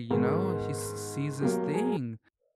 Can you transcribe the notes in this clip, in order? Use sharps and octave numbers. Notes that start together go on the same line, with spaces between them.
G#2 D#3 G#3 B3
B2 F#3 A#3 G4
G#4